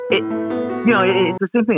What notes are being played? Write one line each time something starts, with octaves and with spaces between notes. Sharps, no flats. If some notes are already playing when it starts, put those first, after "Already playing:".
Already playing: B4
A2
A3
B3
F#4
B2
F#3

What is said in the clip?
you know, it's the same thing.